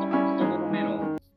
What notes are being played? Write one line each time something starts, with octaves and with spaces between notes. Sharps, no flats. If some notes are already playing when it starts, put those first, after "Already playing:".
Already playing: G3 C#4 E4
G3 C#4 E4
G#2 E3 G#3
G#2 E3 G#3
D#3